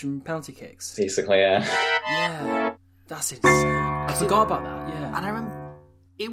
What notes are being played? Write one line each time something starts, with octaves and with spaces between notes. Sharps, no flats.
A#4 E5 F#5 G5 B5
D#5 A5 B5 C6
A#3 C#4 E4 A4
D2 C#6 A6 C7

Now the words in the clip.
from penalty kicks? Basically, yeah. Yeah, that's insane. I Because it- forgot about that, yeah. And I remember it